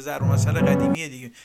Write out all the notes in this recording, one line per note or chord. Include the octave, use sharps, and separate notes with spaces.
G#2 B2 E3
F#2 C#3 G3 B3 C#4